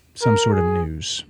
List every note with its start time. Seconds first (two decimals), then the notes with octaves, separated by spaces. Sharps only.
0.22 A#4
0.53 G#4